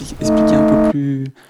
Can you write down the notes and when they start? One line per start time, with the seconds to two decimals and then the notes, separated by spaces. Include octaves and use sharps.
0.22 A3 D#4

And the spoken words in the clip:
expliquer un peu plus